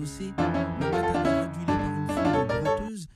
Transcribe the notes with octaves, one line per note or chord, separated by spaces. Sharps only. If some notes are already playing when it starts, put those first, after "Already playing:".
Already playing: C#2 C#3
F2 E3 D4 F4
C#4 E4
G4 A#4
F4 A4
F4 A4
D4 F4
C#4 E4
G2 D3 D4
D4
D4
C#4 E4
D4 F4
A4 C#5
A#4 D5
A4 C#5